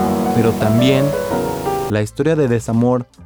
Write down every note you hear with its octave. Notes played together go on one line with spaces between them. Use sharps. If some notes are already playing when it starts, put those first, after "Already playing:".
Already playing: G1 F#2 E3 A#3 F#5
F#5
E5
D5
C#5
B4
E2 C#3 F#3 B3 A#4
G4